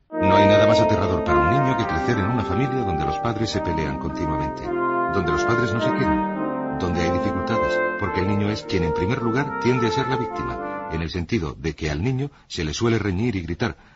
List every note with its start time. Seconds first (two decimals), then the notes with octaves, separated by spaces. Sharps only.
0.13 A2 F3 A#3 D#4
0.69 A2 A3 C4
1.26 C2 A#2 F3 F4
1.54 D#4
1.82 D2 C3 G3 C4 G4
2.11 A4
2.39 A#1 A#2 G3 D4 G4
2.96 D#2 D#3 A#3 D4
3.52 C2 C3 G3 D#4
3.80 D#4
4.08 C2 C3 F3 A3 D#4
4.65 F2 C3 F3 A3 F4
5.21 G2 D3 A3 D4 F4
5.78 D#2 D#3 G3 D#4
6.34 D2 D3 A3 C4
6.91 C2 A#2 A3 C4
7.47 A2 F3 A3 D4 C5
8.04 D#2 D#3 A#3 D4 A4
8.61 A#1 A#2 F3 A#3 A#4
9.17 F2 C3 G3 A#3 A4
9.45 A#4
9.73 A2 F3 C4 A4
10.30 A1 G2 D3 F4
10.58 D4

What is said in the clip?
No hay nada más aterrador para un niño que crecer en una familia donde los padres se pelean continuamente, donde los padres no se quieren, donde hay dificultades, porque el niño es quien en primer lugar tiende a ser la víctima, en el sentido de que al niño se le suele reñir y gritar,